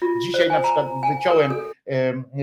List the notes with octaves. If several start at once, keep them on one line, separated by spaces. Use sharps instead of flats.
F4
C5
G#5
A#5
G#5
A#4
A4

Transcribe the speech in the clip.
dzisiaj na przykład wyciąłem e,